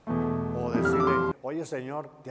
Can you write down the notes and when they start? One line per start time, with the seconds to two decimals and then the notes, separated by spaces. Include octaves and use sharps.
0.07 E2 B2 A3
0.74 F2 E3 G3
0.85 F6
0.93 E6
1.00 D6
1.07 C6